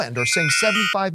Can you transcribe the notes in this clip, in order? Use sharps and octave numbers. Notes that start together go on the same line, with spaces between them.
C7 D7 D#7
F#6 C#7 D#7
E6 F6 A#6 B6 C#7 E7
E6 F6 B6 D#7 F7
D#6 A#6 B6 C#7 F#7 G7